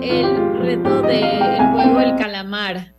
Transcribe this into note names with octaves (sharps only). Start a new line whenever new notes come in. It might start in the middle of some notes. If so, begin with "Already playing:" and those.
Already playing: F2 C4
G#1 F4
G4
G#3 F4
F3
G#2 G4
D#5
G#1
F5
G#3
G5
C2 G#5
G5
C4
D#5